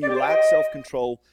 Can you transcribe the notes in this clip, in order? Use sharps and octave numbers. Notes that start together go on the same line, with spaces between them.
D5
G4
C5
G5
D#5